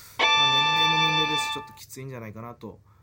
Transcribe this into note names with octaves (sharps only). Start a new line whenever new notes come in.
A5 D6